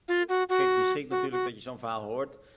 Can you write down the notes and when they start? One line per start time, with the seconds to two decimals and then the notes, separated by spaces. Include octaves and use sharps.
0.08 F4
0.29 F#4
0.49 F#4
1.11 F#4
1.31 F#4